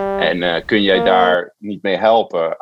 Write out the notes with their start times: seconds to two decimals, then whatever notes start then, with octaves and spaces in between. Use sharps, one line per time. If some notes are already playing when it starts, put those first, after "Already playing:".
Already playing: G3
0.95 A#3